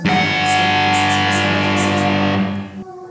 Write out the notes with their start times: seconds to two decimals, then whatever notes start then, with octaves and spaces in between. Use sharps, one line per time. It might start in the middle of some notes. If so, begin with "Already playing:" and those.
0.05 G2 F#5